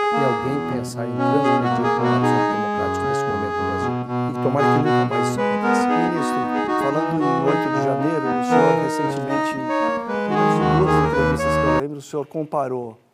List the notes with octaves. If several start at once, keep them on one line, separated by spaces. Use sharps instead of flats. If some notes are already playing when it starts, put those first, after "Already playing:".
Already playing: G#4
A#3
E2
B2
B2
C#4
B2 G#4
F#4
A#3
G#4
B2
F#4
D#4 G#4
G#3
F#2
C#3
F#2
F#2
B2
B2
B2
B2 G#4
B2 F#4
B2 G#4
G#3 B4
B3 A#4
D#4 G#4
B3 F#4
D#4
G#4
D#4 F#4
G#4
E3
E3 F#4
D#4 G#4
C#3
D#4
B3
E3 A#4
D#4
C#3
D#4 D#5
D#4
C#5
A#3
G#3 B4
F#4
D#3 G#4
D#2 F#4
D#2 G#4
A#4
D#2 B4
D#2 C#5
D#4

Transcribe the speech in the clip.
em alguém pensar em transgredir com atos antidemocráticos nesse momento no Brasil. E que tomara que nunca mais isso aconteça. Ministro, falando em 8 de janeiro, o senhor recentemente, pelo menos em duas entrevistas que eu lembro, o senhor comparou